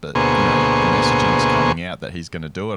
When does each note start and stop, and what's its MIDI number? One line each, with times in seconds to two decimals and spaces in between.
0.15 1.72 38
0.15 1.72 47
0.15 1.72 58
0.15 1.72 68
0.15 1.72 72
0.15 1.72 85